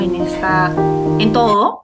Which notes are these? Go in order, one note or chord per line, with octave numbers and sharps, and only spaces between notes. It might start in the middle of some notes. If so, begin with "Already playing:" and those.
Already playing: F3 C4 F4
D#4
D#3
D#3 G4
D#3
D#4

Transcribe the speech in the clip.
en esta, en todo,